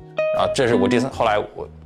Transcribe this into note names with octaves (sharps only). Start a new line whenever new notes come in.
D#5
B3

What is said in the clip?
然后这是我第三，后来我